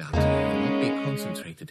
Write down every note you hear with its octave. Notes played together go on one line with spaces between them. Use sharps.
E2 C#3 G#3 A#3 B3 C#4 D#4